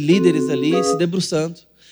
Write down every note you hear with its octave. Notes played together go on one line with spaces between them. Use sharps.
C4 F#4 A4
C#4 G#4 B4 F5 D#6